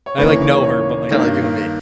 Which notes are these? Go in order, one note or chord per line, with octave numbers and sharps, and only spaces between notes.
C#5
D#2 C#3 E3 A#3 B4
C#5
C#5
C#5
C#5
G2 D#3 A#3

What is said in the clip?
I like know her, but like Kind of like you and me.